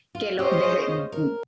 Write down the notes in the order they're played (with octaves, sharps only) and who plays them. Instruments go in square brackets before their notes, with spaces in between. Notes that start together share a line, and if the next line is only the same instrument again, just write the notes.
[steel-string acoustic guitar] F4
[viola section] C#4 F4 C5 D#5 [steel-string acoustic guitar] G4
[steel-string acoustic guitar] G#4
A#4